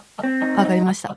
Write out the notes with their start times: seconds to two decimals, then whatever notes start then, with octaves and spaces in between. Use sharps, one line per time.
0.24 C4
0.42 D#4
0.59 D#4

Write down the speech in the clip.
わかりました。